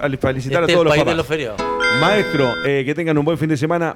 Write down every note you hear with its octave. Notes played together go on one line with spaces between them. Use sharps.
B3 E4 G#4
F6 G6 C7